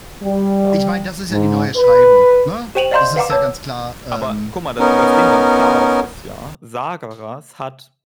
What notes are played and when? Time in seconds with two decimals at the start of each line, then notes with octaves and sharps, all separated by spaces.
0.23 G3
1.31 G#2
1.77 B4
2.75 G4 C5 G5 D#7 F7 F#7
2.91 D5 D#5 F5 A#5 C6 G6
3.16 B4 F5 F#5 A#5 D6
3.30 C#5 A5 E6
4.79 B3 C#4 D#4 A#4